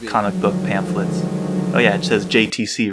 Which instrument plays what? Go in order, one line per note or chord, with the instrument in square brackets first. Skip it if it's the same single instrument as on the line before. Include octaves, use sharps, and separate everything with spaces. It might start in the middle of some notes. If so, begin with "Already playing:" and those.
[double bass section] D3 D#3 F3 F#3 G#3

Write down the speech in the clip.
be. comic book pamphlets. Oh yeah, it says JTC